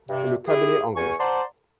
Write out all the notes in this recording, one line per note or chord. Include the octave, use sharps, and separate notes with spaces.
G2 C3
E4 G4 G#4
E2 G#5 C#6
C5 D5 F#5 A5 A#5 C6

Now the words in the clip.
et le cabinet anglais.